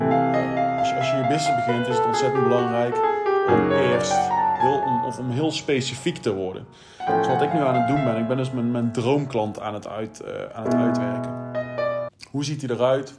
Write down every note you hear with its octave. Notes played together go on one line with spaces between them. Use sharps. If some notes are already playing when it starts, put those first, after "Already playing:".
Already playing: C3 E3 A3
F5
D#5
F5
F5
E5
F5
F5
B4
A4
G#4
G4
F#4
A4
G#4
G4
F#2 C#3 F#3 A#3 D#4 G#4
C#5
C#5
D5
G5
F#5
A#5
A5
A5
G#5
A5
F#5
A2 F3 A3 C#4 G5
F#5
F5
F5
E5
B2 G#3 B3 E4
D#5
D5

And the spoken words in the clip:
als, als je je business begint, is het ontzettend belangrijk om eerst heel, om, of om heel specifiek te worden. Dus wat ik nu aan het doen ben, ik ben dus mijn, mijn droomklant aan het, uit, uh, aan het uitwerken. Hoe ziet hij eruit?